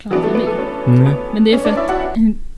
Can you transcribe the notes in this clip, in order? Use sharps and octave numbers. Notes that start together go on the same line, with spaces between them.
E3 F#3 B3 D4 F#4
A3 A4
B3 B4
A3 A4
C#4 C#5
B3 B4
C#4 C#5
D4 D5
E4 E5
F#4 F#5